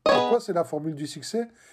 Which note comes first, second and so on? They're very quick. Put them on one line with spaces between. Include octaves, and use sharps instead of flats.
D#5 C#5 B3 G#4 B4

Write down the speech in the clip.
Pourquoi c'est la formule du succès?